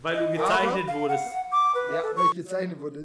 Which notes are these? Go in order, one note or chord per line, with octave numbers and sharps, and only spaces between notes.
D#5
A#4
B5
F5
F#5
D6
B4
A4
C#6